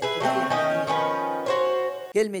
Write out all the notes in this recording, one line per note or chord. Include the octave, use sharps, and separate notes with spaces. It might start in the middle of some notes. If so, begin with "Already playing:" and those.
G#4 B4 E5
F#3 A3 A#3 C4
D#3 C#4 D#5
D#3 F3 C#4 B4
F#4 C5 C#5